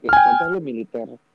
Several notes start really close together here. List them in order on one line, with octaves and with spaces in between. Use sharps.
F6 G#5 G5